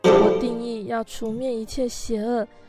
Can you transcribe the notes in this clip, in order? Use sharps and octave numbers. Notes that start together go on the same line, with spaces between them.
F3 A3 D4 E4 G4